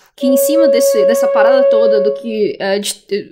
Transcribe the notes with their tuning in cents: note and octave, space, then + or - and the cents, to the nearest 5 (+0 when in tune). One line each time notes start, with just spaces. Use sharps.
C#5 -5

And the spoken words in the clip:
que em cima desse, dessa parada toda do que é, de-